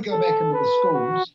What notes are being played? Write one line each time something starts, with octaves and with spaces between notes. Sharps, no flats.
A4
B4
F#4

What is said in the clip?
go back into the schools